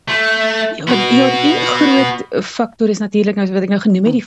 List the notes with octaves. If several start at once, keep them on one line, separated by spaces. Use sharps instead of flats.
A3
B3 F#4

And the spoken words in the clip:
Ja, ja, die een groot faktor is natuurlik nou wat ek nou genoem het, die